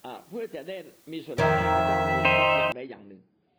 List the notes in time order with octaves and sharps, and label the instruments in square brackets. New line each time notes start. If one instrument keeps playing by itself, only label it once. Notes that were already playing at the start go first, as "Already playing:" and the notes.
[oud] F2 D#3 [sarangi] E5
[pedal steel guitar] D#4 C5